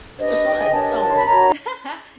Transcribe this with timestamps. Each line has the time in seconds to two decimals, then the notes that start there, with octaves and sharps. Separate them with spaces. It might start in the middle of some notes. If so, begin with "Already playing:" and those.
0.18 D4 G4 B4 D#5
0.46 G5
0.59 G#5
0.72 D4 G4 A#4 C#5 A5
0.99 A5
1.08 C6
1.17 B5
1.25 F#4 A#4 C#5 A#5